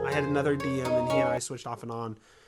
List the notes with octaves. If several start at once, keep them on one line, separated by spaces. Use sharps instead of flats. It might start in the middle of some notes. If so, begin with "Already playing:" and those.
Already playing: F2 C3 F3 G#4 A#4
C5
C#5
D#4
C#4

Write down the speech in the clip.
I had another DM, and he and I switched off and on